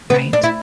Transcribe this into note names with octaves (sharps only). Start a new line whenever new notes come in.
B3
D4
E4